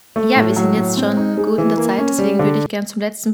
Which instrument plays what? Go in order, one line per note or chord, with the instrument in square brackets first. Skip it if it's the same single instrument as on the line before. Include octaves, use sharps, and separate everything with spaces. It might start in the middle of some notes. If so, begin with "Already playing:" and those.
[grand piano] A3
A2
F#3
A2
C4
D#4
G#3
E3
A#3
C#4
G3
D3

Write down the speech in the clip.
Ja, wir sind jetzt schon gut in der Zeit, deswegen würde ich gern zum letzten